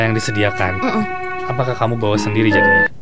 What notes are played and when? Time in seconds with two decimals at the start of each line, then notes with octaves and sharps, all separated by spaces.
0.02 F#4
2.14 G#3 D#4 A#5
2.51 G#3 B4 C5 D5 A5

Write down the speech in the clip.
yang disediakan? Mm -mm. apakah kamu bawa sendiri jadinya?